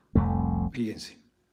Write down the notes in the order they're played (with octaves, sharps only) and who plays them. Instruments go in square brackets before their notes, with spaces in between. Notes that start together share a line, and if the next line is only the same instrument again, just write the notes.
[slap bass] F1 C2 F2 A3